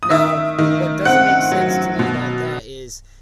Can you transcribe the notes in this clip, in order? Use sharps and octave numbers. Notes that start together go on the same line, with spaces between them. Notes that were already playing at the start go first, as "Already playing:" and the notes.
D#6
D#3 E5 E6
D#3
C4 F#5 F#6
F#3
B2